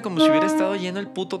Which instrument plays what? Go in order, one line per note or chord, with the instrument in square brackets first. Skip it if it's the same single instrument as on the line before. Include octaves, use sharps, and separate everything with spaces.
[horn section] D#4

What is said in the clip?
como si hubiera estado lleno el puto